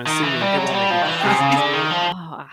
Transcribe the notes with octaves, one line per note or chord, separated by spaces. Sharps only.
D#3
E3
G3
F#3
G3
F3
D#3
E3
C3
C#3
D3
D#3
F3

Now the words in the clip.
assuming it won't make me cry. Um, oh,